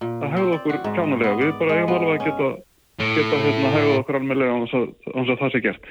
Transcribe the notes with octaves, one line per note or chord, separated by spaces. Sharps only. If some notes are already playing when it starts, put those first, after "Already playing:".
A#2
C4
D5
F#4
G#2
D#5
B3
D5
G#3
B3
C#4
A2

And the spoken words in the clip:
að hegða okkur kjánulega, við bara eigum alveg að geta geta hérna hegða okkur almennilega án þess að, það sé gert.